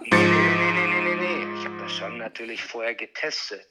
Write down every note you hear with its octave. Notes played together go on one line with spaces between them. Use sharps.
G#2 F3 A6 C#7